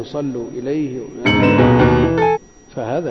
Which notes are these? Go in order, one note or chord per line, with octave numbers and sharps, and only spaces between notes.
E1 G#2 C#7 F#7
G#2 D3 B3 E7
D#1 B1 B2 G#4
D#2 B2
E3
A4 G#5